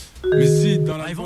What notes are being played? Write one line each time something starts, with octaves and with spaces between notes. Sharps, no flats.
F#4
D#3 G#4